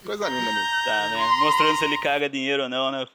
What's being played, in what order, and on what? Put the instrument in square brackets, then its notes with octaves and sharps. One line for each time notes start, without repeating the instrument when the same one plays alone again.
[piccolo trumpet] A#5 [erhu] G6
[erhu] C6